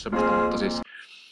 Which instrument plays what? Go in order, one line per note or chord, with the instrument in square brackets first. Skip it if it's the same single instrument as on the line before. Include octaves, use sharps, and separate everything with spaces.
[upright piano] F2 A#2 [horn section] C4 F4 G#4 F5